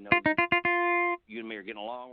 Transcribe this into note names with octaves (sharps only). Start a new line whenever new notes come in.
F4
D#4
F4
F4
F4